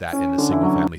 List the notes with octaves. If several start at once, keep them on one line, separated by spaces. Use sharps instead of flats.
C#4
D3 D4
E3 E4
F#3 F#4